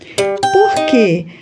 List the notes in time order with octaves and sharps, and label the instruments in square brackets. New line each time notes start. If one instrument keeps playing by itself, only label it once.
[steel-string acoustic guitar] G3
G5
D#4